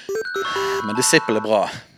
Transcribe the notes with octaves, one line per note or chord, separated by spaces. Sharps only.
G4
A4 G6
F#6
G4 E6
C#6
G4 B5
A5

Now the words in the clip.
Men disippel er bra.